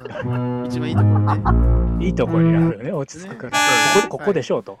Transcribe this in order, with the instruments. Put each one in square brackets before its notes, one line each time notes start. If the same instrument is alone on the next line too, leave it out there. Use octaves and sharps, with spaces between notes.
[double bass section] B2
G#2
A#1
E3
[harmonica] D4 G#5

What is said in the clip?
一番いいところね。いいとこになるよね、落ち着くから。ねそうここ、ここでしょうと。